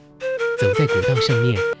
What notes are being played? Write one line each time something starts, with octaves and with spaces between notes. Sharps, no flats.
C5
A#4
B4
A4
A#4
B4
A4
A#4
A#4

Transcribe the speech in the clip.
走在古道上面，